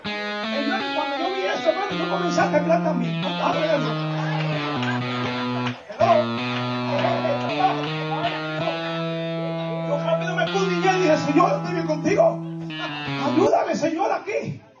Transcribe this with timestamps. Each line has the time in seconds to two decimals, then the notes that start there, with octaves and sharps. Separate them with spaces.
0.06 G#3
0.43 A3
0.80 C#4
1.17 C4
1.54 B3
1.91 F3
3.04 E3
3.22 F#3
3.28 F3
3.53 E3
3.77 D#3
4.52 D3
4.76 B2
5.01 B2
5.26 B2
6.01 A#2
6.37 B2
7.49 D3
7.87 D#3
8.24 D#3
8.60 E3
10.47 F3
10.84 E3
12.70 D#3
12.89 D3
13.07 C#3
13.26 B2